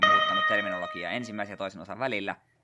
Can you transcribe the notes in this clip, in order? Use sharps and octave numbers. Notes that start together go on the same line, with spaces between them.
D#5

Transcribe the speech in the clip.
muuttanut terminologiaa ensimmäisen ja toisen osan välillä,